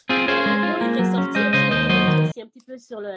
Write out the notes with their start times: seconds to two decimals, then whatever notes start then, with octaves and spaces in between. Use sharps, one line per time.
0.09 C4 F4 G#4
0.28 C#4 G#4 C5
0.46 G#3
0.63 F4
0.81 A#3
0.99 F#3
1.18 C#4
1.35 G#3 C5 D#5
1.53 C#3 C5 D#5
1.71 D#2 C5 D#5
1.89 F#3 C5 D#5
2.08 D#3